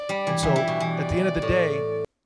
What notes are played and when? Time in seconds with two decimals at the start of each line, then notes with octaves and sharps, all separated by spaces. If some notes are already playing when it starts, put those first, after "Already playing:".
Already playing: D5
0.09 G3
0.27 E3
0.43 E3 E5
0.56 E3
0.68 B2
0.80 E3
0.93 D5
1.42 A2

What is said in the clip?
And so, at the end of the day,